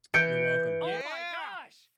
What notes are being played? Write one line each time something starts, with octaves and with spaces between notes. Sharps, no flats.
E3 G6 C#7 D7